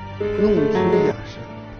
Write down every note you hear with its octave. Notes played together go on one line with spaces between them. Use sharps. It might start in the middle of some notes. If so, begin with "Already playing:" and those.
G#3
G#3
A3
F#3
G#3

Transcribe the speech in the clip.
农村建设。